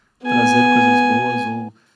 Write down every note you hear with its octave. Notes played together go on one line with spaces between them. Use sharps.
B3 G#5